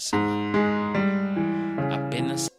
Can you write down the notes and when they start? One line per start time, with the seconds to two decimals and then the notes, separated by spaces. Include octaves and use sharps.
0.13 G#2
0.54 G#3
0.95 G3
1.36 E3
1.78 C#3
2.18 E3